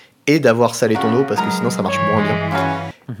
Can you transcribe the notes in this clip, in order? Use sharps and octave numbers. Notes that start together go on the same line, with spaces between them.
C#3 A#3 F#4
F#3 G#3 B3 A#4
G2 E3 C#5
G#3
C#3 C#4 F#4 B4